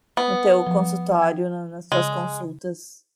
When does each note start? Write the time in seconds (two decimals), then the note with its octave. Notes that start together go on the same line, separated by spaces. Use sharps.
0.17 B3
0.67 F3
1.21 G5 G#6
1.92 C#3 G#3